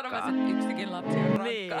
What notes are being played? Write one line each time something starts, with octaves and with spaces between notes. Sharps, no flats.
A3 C4 D#4
C3 D#3 A3 C#4